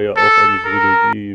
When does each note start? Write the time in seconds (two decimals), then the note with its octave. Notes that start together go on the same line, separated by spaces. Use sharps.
0.16 A4
0.65 A#4